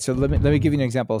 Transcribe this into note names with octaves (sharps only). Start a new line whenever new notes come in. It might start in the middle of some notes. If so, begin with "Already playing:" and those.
C#3
A2
E2
G#2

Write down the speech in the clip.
So let me let me give you an example.